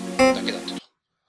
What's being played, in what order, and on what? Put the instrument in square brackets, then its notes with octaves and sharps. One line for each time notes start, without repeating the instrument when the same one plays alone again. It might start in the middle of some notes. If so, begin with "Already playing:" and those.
Already playing: [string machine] F#3 A#3 C#4 F4
[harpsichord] C4